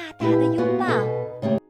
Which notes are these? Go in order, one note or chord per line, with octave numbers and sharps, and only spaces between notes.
A#2 E4 G4 B4
A#3 B3 F4 F#4
B2 A4 B4
C#3 A3 A#3 G4